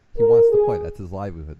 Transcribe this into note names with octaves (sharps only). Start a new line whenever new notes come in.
A#4
G#4